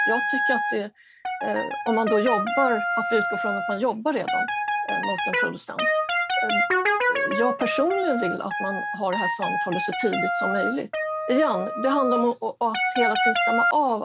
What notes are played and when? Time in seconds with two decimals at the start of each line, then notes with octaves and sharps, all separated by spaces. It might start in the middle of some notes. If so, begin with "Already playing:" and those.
Already playing: G#5
1.25 F#5
1.41 G#5
1.56 A#5
1.71 G#5
1.86 F#5
2.06 D#5
2.26 D#5
2.47 F5
4.28 F#5
4.48 G#5
4.68 G#5
4.88 G#5
5.03 A#5
5.18 G#5
5.33 B4
5.79 D#5
6.09 F5
6.29 F#5
6.49 F5
6.70 F#4
6.85 G#4
7.00 B4
7.15 C#5
7.31 C#5
7.60 D#5
7.90 F5
8.51 G#5
9.12 A#5
9.42 G#5
9.72 G#5
9.92 F#5
10.12 F5
10.93 D#5
12.74 F#5
12.95 F#5
13.15 F#5
13.35 F5